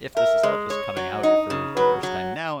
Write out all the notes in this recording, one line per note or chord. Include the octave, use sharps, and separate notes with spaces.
A#4 E5
G#3
C#5
F#3
D#4 D#5
C#3
F#3 B4
F#3